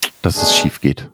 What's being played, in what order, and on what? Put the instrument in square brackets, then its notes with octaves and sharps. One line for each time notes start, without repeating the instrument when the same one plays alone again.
[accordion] B2 A3 D4 G#4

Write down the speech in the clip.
dass es schief geht.